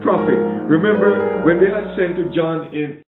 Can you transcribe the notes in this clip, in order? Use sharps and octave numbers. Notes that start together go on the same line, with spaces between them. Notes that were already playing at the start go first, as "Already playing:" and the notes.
Already playing: G#2
A#1 A#4
G#2
G3 B4
A#4
G#4
B1 A#4